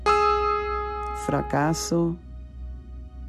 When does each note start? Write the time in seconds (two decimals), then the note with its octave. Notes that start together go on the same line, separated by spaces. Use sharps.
0.06 G#4 D#6 E6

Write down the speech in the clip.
fracaso,